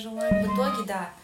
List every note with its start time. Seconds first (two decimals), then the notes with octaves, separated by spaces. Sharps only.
0.17 D#5
0.31 G3
0.48 C6
0.65 D#6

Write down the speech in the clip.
желание. В итоге, да,